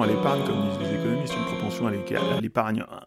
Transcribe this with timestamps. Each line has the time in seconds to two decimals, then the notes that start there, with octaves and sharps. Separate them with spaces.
0.01 D3 D#3 F#3 B3
0.26 C#3 G#3 A3 D#5
0.80 E3 E4
1.30 F3 A3 C4 A#4 C5
2.16 F3 G3 G#3 C#4 F4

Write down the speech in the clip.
à l'épargne, comme disent les économistes, une propension à l'épargne